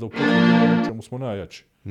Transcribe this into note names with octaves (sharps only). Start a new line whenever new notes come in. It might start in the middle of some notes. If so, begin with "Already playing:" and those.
F3 A#3 D4